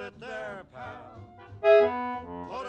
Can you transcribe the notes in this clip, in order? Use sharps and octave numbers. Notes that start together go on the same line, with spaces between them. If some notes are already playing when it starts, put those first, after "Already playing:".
G#4 E5 G#5 D#6
B3
F2